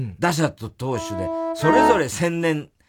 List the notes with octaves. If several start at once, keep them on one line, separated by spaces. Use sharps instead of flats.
E4
D2 D#4 A4 A#5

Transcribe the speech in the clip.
打者と投手で、それぞれ専念